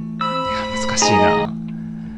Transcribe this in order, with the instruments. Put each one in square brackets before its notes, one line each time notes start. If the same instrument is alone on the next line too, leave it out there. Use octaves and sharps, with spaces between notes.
[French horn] C5 [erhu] B5 [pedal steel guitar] E6
[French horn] D#4 [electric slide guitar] G#4 [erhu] D#5 [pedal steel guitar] A#5